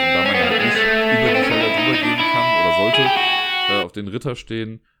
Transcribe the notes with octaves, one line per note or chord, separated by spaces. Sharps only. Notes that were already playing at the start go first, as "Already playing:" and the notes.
Already playing: C4
C#4
B3
A#3
A3
G#3
A3
B3
C4
C#4
D#4
E4
D#4
D#4
D4
E4
G#4
G4
F#4